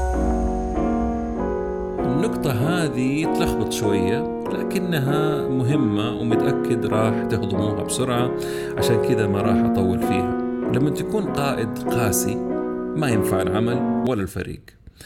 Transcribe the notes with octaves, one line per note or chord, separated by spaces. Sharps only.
F#2 D#3 F#3 A#3 C#4
G#2 F3 A#3 C#4 F4
F#3 C#4 G#4 B4
B2 F#3 B3 F4
D#3 G#3 C#4
D#3 A#3 C#4 F#4 A#4
D#3 A#3 F4 A#4
A#2 F#3 C#4 G#4 B4
F3 G#3 C#4 G#4
G#2 D#3 G#3 D#4
C#3 F3 B3 F4
F#3 A#3 C#4 G#4 B4
F2 D#3 G#3 C#4
C#3 F3 G#3
C#3 F#3 C#4 G#4 B4
A#2 F3 A#3
F3 B3 F#4
F2 D#3 F#3
C#3 G#3 B3
F#3 B3 F4 B4
F#3 B3 D#4
G#2 F#3 C#4
B2 A#3 C#4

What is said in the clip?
النقطة هذه تلخبط شوية لكنها مهمة ومتأكد راح تهضموها بسرعة عشان كذا ما راح أطول فيها. لما تكون قائد قاسي ما ينفع العمل ولا الفريق.